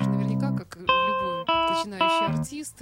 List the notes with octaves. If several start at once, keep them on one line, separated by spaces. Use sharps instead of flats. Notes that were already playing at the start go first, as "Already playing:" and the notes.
C2
C5
E4
E4
D#2